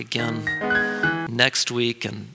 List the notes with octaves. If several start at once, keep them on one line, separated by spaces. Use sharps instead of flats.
D#3 B6
A#6
G#3 B3
F#6
G#6
E3 F#6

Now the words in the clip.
again next week and